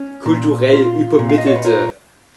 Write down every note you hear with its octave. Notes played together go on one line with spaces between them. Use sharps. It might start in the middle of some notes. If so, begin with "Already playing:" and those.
Already playing: C#4
A#2
F4
A#2
F5
D#5
C#5
B4
F4 A#4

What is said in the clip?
kulturell übermittelte